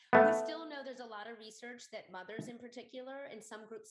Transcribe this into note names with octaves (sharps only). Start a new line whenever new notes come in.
A3 B3